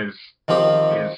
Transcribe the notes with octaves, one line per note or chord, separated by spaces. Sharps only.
D#3 F3 C4 G4